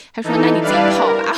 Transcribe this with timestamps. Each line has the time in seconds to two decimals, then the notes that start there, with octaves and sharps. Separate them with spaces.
0.24 E3 D#4 A4
0.61 G3 D4 E4 B4 D5 F5
0.96 A#4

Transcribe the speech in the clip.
他说那你自己泡吧。